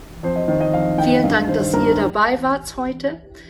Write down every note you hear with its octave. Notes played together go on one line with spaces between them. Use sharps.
F2 C5
D#5
D#3 C5
D#5
F2 F5
D#3 G5
G2 F5
D#3 C5
G2 A#4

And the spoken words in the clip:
Vielen Dank, dass ihr dabei wart heute.